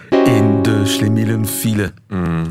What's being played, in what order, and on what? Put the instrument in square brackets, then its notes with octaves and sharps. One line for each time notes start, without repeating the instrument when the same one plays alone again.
[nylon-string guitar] C#4 E4 F#4 G4 C5 D#5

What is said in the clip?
in de schlimielenfile.